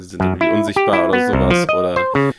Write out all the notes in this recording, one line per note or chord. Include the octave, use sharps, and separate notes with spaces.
F#2
E4
G4
E4
B3
C2
F3
D#5
C5
C#3